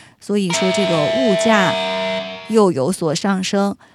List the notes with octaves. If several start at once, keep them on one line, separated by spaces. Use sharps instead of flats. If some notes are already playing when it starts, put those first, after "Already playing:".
A#4 E5